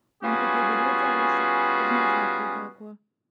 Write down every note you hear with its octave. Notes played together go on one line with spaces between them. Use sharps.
G3 B3 C#4 F4 F#4 G#4